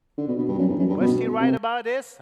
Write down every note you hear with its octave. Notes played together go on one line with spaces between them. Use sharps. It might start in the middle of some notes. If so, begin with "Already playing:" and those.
D3
B2
B2
G2
F#2
E2
F#2
G2
B2
C3